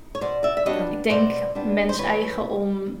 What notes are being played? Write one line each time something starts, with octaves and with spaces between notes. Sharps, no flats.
C#5
B2 C5 D5
D5 E5
E5
G3 B3 D4 C#5 D#5
B2 C5 D5
G3 B3 D4
C5
E3 B4 C#5